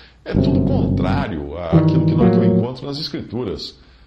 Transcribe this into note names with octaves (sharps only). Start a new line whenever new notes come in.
G1 F#2 C3
G2 D#3 E3 G3
A2 F3 F#3 A#3